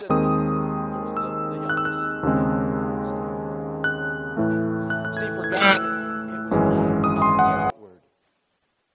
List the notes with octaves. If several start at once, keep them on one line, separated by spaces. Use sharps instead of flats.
D#2 D#3 G#3 C4 D#6
E6
F#6
E6
F#6
D#2 C#3 G#3 C4
F#6
A2 E3 A3
F#6
F#6
G#6
G#6
F#6
E6
F#6
G#1 F#2 E3 G#3 C#4
D#6
C6
F#5